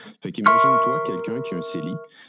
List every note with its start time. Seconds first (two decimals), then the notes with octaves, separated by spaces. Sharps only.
0.46 A#4 E5 C6 C#6 F6